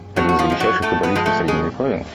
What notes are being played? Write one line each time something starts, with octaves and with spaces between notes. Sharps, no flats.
A2 F#3 F#4
F#4
F3 F4
F3 G#3
F#3 F#4
A2 A3 A4
B3 B4
F3 G#3
A3 A4
C#3 G#3 G#4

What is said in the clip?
один из величайших каббалистов Средневековья,